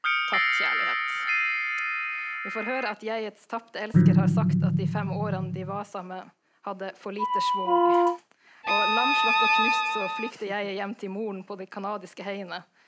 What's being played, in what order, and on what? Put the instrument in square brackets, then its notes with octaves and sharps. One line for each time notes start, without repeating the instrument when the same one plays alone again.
[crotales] D#6 F6 G6 C#7 D7
E6 A6 A#6 C7 D7
A6 C7 D#7
[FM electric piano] A2 D3 D#3 F3 F#3
[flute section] B5
[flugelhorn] F4
[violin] A5 D#6